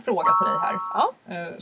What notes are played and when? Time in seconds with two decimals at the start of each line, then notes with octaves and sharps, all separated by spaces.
0.23 A#5 C#6 E6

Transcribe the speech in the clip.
fråga till dig här. Ja, Eh,